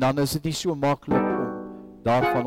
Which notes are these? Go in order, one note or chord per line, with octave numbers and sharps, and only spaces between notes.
G3 B3 D#4 G4 A4
F#4
F4 G#4 F#5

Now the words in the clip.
dan is dit nie so maklik om daarvan